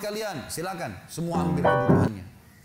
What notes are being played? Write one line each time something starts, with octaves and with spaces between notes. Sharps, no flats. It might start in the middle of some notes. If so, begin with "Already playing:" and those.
F2
B4 D5 G5 A#5 C#6 F#6
G1 F2 G#2 C3